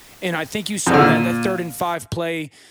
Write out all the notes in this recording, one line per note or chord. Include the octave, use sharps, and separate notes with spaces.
F2
D3
A#2